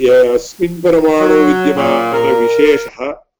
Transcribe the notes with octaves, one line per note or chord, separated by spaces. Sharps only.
F#3
A#2
A#4